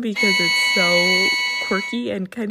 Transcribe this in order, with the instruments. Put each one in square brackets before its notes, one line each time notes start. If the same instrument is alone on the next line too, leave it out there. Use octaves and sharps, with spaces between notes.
[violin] B5 C#7